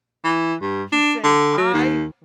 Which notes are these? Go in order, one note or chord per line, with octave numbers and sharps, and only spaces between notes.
E3
G2
D4
D3
F#3
D#2